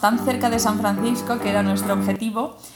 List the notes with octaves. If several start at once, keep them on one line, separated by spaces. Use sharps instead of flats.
G2
G2
E3
G2
G2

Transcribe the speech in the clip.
tan cerca de San Francisco, que era nuestro objetivo,